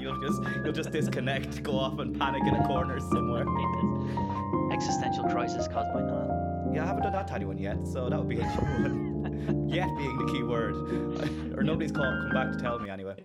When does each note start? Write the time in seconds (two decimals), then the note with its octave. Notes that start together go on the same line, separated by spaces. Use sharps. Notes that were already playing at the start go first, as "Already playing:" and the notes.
Already playing: C2
0.11 D6
0.29 C3 F3 G#3 D6
0.46 G#6
0.64 C2
0.99 C3 F3 G#3
1.34 D2
1.70 D3 G#3 D#4
2.05 D2
2.23 A#5
2.41 D3 G#3 D#4 G#5
2.58 F5
2.76 F2 D6
3.11 C3 F3 G#3 D4 D6
3.47 F2 C6
3.55 A#5
3.64 C6
3.82 C3 F3 G#3 D4
4.17 G2 A#5
4.29 A#5
4.35 C6
4.52 D3 F3 C4 D#4 C6
4.71 G#5
4.88 G2 G5
5.06 G5
5.24 D3 F3 C4 D#4 F5
5.41 F5
5.59 F2 D#5
5.77 F5
5.90 F5
5.94 D3 G3 C4 D#5
6.12 D5
6.30 F2 F5
6.65 D3 G3 C4
6.91 F5
7.00 F2 G5
7.36 D3 G3
7.71 F2
8.06 D3 G3
8.42 D2 G#5
8.77 D3 G#3 D4 F4
9.13 D2
9.48 D3 G#3 D4 F4
9.83 D#2 A#5
10.07 D#6
10.18 D3 F3 A#3 D4 D6
10.54 D#2 D#6
10.90 D3 F3 A#3 D4
11.25 D#2
11.60 D#3 G#3 C4
11.96 D#2 F6
12.03 G6
12.11 F6
12.31 D#3 G#3 C4 G6
12.66 D6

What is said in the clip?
You'll just you'll just disconnect, go off and panic in a corner somewhere. yes. Existential crisis caused by Niall. Yeah, I haven't done that to anyone yet, so that would be a new one. yet being the key word, or nobody's call, come back to tell me anyway.